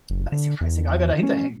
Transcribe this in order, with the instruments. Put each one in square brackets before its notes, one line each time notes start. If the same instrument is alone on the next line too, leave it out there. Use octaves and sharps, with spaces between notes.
[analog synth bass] F#1
D3
E2
C#4